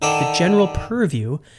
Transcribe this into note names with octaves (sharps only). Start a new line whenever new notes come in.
D3 D#3 A4 D5 G5